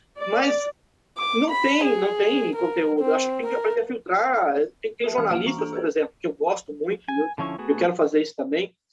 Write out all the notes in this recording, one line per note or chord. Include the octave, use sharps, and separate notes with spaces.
D5
D6
B5
G#4
A#4
C4
A#4
G4 E5 A5
E3 C#4 F5 F6
A#3 F6 D7 F7
E3 F#4 A#5 C#6
D4 A4
G#4 A4 B4 C5
G#5
D3 F3 C#4 E4 C#6
A3 B3 F#4 G#4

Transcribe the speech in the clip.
Mas não tem, não tem conteúdo. Acho que tem que aprender a filtrar. Tem, tem jornalistas, por exemplo, que eu gosto muito, eu, eu quero fazer isso também,